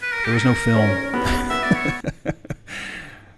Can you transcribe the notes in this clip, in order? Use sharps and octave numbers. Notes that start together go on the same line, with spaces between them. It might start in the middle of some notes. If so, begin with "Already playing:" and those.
B4
A#4
G4
A#4
C#4
B3
B3 E5
D5
C#5